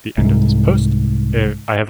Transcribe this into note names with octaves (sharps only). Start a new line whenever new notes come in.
C2 G#2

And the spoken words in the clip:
the end of this post. I have